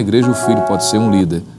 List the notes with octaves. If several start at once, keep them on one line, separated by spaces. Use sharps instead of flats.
C#4
E5
F#4